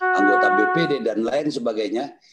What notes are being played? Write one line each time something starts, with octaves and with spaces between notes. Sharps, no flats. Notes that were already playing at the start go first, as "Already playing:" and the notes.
Already playing: F#4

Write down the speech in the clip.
anggota BPD dan lain sebagainya.